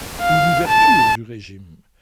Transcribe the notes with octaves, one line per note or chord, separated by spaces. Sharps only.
F5
A5